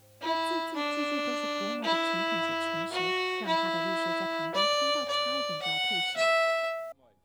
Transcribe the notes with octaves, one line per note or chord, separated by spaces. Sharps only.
E4
D4
E4
F#4
E4
D5
D5
F#5
E5